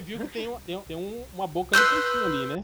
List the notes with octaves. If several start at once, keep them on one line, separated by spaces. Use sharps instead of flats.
B4 C6 E6 G6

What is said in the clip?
viu que tem, um- tem, um- tem um- uma boca no peitinho ali, né?